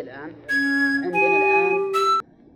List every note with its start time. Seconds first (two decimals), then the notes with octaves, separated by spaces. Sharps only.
0.49 C#4 G#6
1.13 G4 G#5
1.94 E6